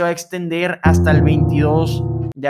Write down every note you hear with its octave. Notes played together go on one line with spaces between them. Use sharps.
F2 F3
E2 A#2 D3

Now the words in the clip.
va a extender hasta el 22 de